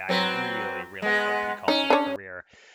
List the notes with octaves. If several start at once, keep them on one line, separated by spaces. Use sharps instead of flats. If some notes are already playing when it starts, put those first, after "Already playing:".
F#3 C4 B4
G#3 B3
C#4 D#4
D4 C#5